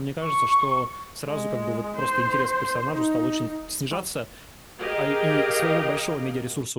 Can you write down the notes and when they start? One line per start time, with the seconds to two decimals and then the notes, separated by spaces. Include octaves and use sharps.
0.23 C#6
1.26 G#3
1.97 C5
2.91 D#4
4.79 G4 G#4 A#4 D#5 F5 G5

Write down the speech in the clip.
мне кажется, что сразу как бы вот просто интерес к персонажу стал очень снижаться, а и своего большого медиаресурса